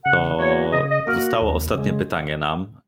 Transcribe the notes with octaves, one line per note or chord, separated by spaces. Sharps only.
C#3 F#5
A#3 F#4 C#5
C#3 D#5
D#5
A#3 F#4 A#4
D#2
C#3 G#3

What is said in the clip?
To zostało ostatnie pytanie nam.